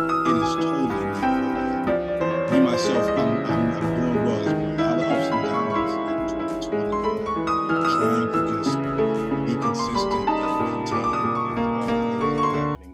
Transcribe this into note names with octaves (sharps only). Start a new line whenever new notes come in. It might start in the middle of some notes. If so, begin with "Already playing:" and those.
Already playing: E3 E6 F6
D#6
E3 D6
G#5
E3
G2
C4 G5
C4
F3 D5
D5
E2 C5
C#5
F3 D5
C5
G#3
D#5
D#5
C#3 E5
E2
E2
G#3
D#3
E4
E5
C#4 F5
B5
G#3
C#6
C#6
E4 C6
E4
E4
G#3
C6
A3 B5
C#6
E3
D#6
E3 F6
E6
D#6
E6
A3
E3 E6
C#3
A3
C#3
A#3 D6
C6
G3 B5
B5
D#4 A5
D#6
A#2
A#2 D6
D6
D#6
A#2
C#6
A#3
A#3
D3 C#6
C#6
C6
D3